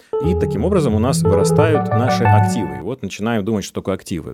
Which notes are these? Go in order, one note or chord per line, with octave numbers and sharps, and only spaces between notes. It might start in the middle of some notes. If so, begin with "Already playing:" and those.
A4
E2 G#4
D3 F#3
E2
D3 F#3
F#2
E3
F#2 A4
G#4 B4
E3 A4
G#4
A2 A4
F#3 D5 F#5
A2 D5 F#5
F#3 D5 F#5
G#2 F#5 A5
F#3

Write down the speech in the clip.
и таким образом у нас вырастают наши активы. И вот начинаем думать, что такое активы.